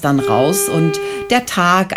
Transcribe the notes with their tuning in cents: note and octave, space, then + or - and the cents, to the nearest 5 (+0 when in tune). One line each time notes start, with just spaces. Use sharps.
G4 +35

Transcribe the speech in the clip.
dann raus und der Tag,